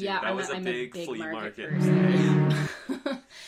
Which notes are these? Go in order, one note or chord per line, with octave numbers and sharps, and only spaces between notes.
D3 D#3 F#3